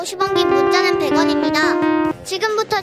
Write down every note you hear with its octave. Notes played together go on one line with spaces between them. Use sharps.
G4
F4
G4
G4
D4
D#4
F4
D#4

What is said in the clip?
50원 긴 문자는 100원입니다. 지금부터